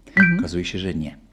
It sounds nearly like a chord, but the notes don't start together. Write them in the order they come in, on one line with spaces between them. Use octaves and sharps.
B6 G6 D7